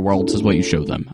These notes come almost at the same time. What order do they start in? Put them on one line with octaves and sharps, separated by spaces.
C#4 A4 D#4 F4 A3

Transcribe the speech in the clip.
worlds is what you show them.